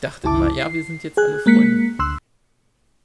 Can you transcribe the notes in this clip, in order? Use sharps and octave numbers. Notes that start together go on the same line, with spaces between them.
G1 C#2 E4 A5 D6
C7
G#4 G#5 F#6
G#3 A#3 F#6 B6 C#7
D2 C6 E6 F#6